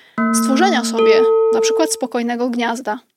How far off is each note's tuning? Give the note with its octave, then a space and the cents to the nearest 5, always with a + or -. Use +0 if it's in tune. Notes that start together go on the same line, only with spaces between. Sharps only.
A#3 -40
A4 +30